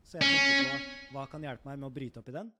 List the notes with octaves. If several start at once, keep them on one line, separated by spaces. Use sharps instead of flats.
C#4